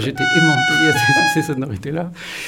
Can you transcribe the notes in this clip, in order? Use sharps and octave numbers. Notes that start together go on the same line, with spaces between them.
F#5
F#5
G#5